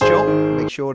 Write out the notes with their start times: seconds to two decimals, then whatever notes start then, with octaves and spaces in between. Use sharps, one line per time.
0.01 G#1 G#4 C5
0.27 D#3